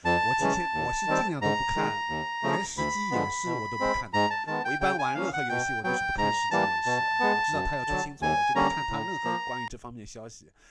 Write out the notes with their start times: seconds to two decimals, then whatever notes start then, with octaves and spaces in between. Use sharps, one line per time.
0.05 F2 A5
0.40 C#3 E3 G#3 C#4
0.74 D#2
1.07 D#3 G3 C4
1.41 G#2 A#5
1.76 D#3 G#3
2.09 D#2
2.43 C#3 F3 A3
2.77 D2 B5
3.11 D3 F3 G#3 B3
3.46 B2
3.80 G#3 C4
4.13 G#2 A#5
4.30 A5
4.47 D#3 G#3 B3 A5
4.65 G5
4.81 C#3 G5
4.99 G#5
5.15 F3 A#3 C#4 F5
5.33 F#5
5.49 B2 G5
5.84 F#3 B3 G5
6.17 G#2 A#5
6.51 E3 G3 A#3 A5
6.86 B2
7.20 G#3 B3
7.53 F#2
7.88 D3 F#3
8.21 D#2 G#5
8.55 D3 G3 A#3 C#4 A#5
8.90 A2
9.24 F3 A#3